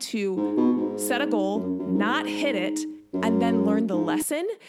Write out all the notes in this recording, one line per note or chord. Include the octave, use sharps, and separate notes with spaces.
G#2
B2
G#2
F#2
F#2
G#2
F#2
G#2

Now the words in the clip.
to set a goal, not hit it, and then learn the lesson,